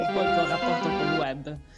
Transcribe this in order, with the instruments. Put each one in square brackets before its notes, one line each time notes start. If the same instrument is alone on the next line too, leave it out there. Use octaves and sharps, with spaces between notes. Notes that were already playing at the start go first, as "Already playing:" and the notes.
Already playing: [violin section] F5
[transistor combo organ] G3
F4
C5
B3
G3
F4